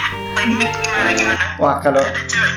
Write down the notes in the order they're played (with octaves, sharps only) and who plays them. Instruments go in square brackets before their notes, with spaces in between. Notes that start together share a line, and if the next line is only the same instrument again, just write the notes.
[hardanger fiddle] A#4
[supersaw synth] A4 F5
[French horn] A2 [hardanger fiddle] C4 F4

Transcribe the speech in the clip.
Wah kalau